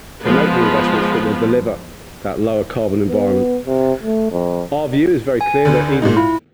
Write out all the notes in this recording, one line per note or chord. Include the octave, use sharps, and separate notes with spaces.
F3 G#3 B3 B4
B3
C3
A3
F2
G#5
D2 D3
A#2 G#3 D#4
E4 F4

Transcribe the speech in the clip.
to make the investments that will deliver that lower carbon environment. Our view is very clear that even